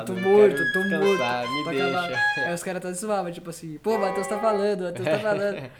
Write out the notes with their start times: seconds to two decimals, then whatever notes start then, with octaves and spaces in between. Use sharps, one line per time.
0.15 D5
0.53 G#6
1.01 C5
1.43 C6
1.74 F5
2.13 G#5
3.89 B3 G4 C#5
4.31 G#4